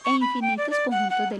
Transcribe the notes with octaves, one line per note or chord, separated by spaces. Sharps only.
C#6
B5
G5
D5
D5
F#5
F#5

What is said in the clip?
e infinitos conjuntos de